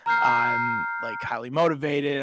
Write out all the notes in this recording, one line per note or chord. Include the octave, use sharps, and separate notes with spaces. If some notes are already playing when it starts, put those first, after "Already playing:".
A#5 F6 G6 C7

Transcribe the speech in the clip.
on like highly motivated.